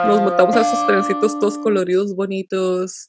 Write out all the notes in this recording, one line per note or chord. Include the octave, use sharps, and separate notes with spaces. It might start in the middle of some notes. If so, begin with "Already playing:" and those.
Already playing: F3
D4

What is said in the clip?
Nos montamos a esos trencitos todos coloridos, bonitos.